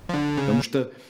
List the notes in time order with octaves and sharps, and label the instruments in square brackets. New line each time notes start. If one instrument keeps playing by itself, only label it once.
[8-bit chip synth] F3
D3
C#3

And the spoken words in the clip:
Потому что